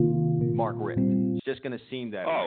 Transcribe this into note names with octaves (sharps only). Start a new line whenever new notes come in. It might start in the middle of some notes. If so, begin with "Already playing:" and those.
Already playing: C3 D#3 A#3 F4
A#2 A#3
A#2 G3 C4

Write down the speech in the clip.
Mark Richt. It's just going to seem that Oh.